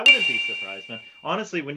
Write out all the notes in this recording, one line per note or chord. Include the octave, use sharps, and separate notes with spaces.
D7 F7